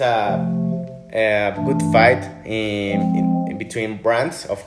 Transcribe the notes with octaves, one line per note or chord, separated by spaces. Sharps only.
C3 F3 A3
G2 E3 A3 D4
F3 G#3 C4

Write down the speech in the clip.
a, a good fight in, in, in between brands of